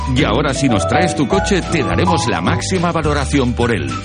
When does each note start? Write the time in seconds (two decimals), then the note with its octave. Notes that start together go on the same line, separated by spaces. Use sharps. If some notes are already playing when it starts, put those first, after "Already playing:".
0.18 E2 C#3 E3
0.56 E5
0.69 D5 F#5
0.81 E5
0.93 G#2 E3 D5 F#5
1.31 E5 G#5
1.69 A2 E3
2.07 G#5 B5
2.44 B2